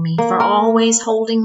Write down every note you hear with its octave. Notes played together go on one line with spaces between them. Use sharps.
A#3
A#4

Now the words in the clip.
me, for always holding